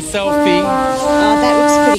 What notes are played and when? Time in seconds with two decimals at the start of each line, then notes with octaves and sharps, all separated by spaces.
0.25 D4
0.63 C4
1.02 D4